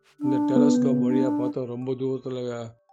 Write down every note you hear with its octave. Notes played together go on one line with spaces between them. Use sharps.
D4
B3
C#3
D4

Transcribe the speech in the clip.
இந்த டெலஸ்கோப் வழியாக பார்த்தா ரொம்ப தூரத்தில்